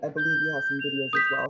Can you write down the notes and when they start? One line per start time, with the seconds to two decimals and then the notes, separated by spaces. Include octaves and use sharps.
0.17 G6
0.80 F7
1.13 D#6 G6 B6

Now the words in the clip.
I, I believe you have some videos as well.